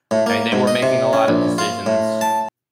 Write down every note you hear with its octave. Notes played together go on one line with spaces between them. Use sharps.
A2
A#3
G#2
D#5
C3
C#4
A#1
F4
A2
A5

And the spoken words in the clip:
I mean, they were making a lot of decisions